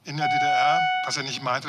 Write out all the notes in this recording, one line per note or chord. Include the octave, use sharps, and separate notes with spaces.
F#5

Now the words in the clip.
in der DDR, was ja nicht meinte,